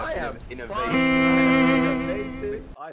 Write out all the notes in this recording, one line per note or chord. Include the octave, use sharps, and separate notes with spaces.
E3 C4